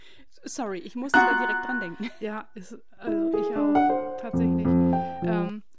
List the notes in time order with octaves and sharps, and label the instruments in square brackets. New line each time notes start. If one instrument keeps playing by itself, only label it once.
[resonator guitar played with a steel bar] B3 A#5 [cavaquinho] F4 F#4 [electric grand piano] F#6
[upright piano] E4
G#4
D4
F#5
C5
F2
F2
G5
F3